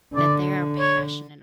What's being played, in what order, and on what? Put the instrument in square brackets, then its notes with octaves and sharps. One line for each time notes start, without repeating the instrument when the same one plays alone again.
[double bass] D3 [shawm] D5
[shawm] C#5